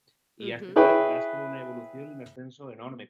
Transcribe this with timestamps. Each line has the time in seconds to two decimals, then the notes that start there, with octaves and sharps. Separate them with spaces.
0.76 E4 G#4 B4 C#5 G5